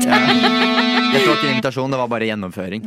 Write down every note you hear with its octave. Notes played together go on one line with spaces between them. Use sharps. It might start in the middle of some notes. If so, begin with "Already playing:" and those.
Already playing: B3
A3